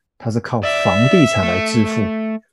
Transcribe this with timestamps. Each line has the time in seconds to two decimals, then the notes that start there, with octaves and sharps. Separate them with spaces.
0.63 D5 E5
1.43 A3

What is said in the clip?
他是靠房地产来致富。